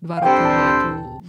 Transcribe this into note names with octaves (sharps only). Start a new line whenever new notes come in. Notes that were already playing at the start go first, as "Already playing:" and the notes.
F5
C3 G3 D4 A4 C5 G5
A5